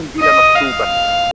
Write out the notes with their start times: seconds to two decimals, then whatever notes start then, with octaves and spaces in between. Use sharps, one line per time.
0.20 D#5
0.55 F5